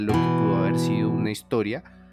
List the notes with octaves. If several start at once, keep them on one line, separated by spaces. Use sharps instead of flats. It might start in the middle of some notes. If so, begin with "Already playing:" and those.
B2 E3